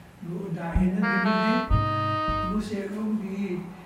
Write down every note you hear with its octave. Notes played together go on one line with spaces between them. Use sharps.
F#3
A#3
A3
G#2 C3 D#4
G1